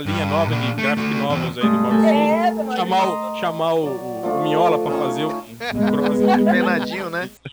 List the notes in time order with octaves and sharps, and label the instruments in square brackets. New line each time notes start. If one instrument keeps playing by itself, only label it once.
[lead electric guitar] G2
A#2 D4
A3
A3 F#4
E2 C4
[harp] G2 G#3 A3 A5 C6 D#6
A3 A4 A#4 G#5
D#5 A#5 C6
[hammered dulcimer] F#3 D5
F3 A3 D4
C#4 D#4 F4
[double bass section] G#3 B3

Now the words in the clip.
linha nova de graphic novels aí do Maurício Souza? É, do Maurício Chamar, o, Souza. chamar o, o, o Minhola pra fazer um, um cross. Penadinho, né?